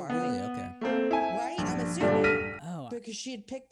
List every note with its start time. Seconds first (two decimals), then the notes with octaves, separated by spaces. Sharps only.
0.10 B3
0.81 A3 A#3 C4
1.11 E4 G#5
1.58 A#1 G2
2.01 G2 A#2 D3 G3 A3 D4
2.24 F6 A#6 B6 D#7